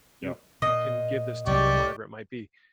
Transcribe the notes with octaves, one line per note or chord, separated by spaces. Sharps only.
A#2 D#5
C2 F#3 G4 D5 C#6